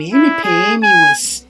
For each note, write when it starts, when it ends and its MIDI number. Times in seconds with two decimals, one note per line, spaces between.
0.13 0.39 64
0.43 0.74 68
0.83 1.12 80